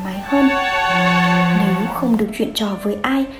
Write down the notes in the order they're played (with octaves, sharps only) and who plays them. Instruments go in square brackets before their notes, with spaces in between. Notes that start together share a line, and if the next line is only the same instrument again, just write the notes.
[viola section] C#5 F#5 A5
[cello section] F3